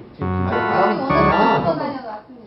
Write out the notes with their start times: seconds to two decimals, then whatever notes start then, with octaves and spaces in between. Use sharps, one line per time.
0.21 F#2
0.52 A3 F4 F#4 B5
1.10 D2 F#3 D#4 C#5 D5 C#6
1.32 A5 B5 F6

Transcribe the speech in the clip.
지금 아니, 불잖아요. 바람은 원하는 지금 아. 정도, 다녀도 왔습니다.